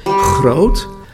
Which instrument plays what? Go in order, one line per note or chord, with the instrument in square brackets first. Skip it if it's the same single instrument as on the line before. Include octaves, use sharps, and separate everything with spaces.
[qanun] G3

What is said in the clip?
groot